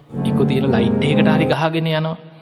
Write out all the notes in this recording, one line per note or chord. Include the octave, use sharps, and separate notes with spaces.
F#1 D3 A3
F#2 C3 G#3 A#3
F#2 C3 G#3 C4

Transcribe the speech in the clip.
එක්ක තියෙන ලයිට්ඒකට හරි ගහගෙන යනවා